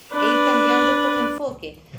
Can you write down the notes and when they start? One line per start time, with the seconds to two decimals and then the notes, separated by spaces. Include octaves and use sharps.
0.14 D4 B4